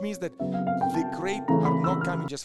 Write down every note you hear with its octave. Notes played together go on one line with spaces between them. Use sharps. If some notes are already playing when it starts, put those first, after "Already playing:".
Already playing: C#5
C#3 F#3 B3 E5
F5
F5
G5
A5
C#3 E3 A3 C#4 A#5
B5
E6
F6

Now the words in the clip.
means that the grape are not coming just